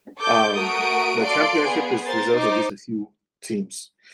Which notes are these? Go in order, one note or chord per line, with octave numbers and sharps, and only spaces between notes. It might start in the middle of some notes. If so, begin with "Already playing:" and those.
A4 D6 G6
A3 F#4 A#4 D#6 D7
A4 D5 F5 C6 D7
B3 G#4
A#4 C5 A6
D#4 C5 D6